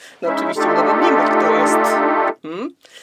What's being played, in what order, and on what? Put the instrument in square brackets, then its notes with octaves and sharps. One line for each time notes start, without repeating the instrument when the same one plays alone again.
[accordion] G#3 C#4 D#4 E4 E5
A3 D4 D#4 F4 G4 A4